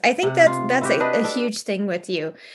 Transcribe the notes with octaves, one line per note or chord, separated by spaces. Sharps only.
C3 F#5
F4
E4 F#4 G4
D4 B4 D#5
D4 A4 D5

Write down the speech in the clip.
I think that's that's a, a huge thing with you.